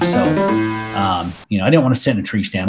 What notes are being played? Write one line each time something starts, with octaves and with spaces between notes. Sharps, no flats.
F3
B3
D#3
G3
A2